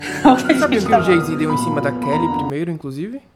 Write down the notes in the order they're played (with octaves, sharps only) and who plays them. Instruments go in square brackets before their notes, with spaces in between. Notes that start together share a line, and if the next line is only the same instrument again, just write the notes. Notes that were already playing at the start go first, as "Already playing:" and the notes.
Already playing: [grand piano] D3
F#3
[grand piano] B2 [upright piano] F#6
[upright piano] F#6
[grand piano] F#3 [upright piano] F6
[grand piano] F2
D#3
[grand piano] F#2 [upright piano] D#6
[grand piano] D3 [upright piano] F6
[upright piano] D#6
[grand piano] B2
F#3
[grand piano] A#2 [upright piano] B5
[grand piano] F3
B2
A#3
[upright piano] B5
[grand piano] F2 [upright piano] A#5
[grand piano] D3